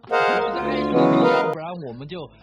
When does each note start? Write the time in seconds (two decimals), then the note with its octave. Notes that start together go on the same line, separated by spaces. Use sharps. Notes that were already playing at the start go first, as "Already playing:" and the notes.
0.12 G#4 A#4 C5 D#5 F5 F#5
0.54 D2 F4
0.91 C#3 E3 F#3 G#3 B3 C#4
1.22 A#4 B4 D#5 F5